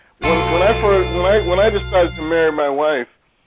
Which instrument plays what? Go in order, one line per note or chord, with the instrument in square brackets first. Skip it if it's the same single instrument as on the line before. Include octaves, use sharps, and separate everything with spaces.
[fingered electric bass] B1 F#3 [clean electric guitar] F4 A4 [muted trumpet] F5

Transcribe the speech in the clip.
When when I first when I when I decided to marry my wife,